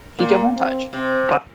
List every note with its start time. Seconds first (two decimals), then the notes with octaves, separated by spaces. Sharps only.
0.19 A#2 A#3
0.56 C4
0.93 C3 C4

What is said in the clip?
Fique à vontade.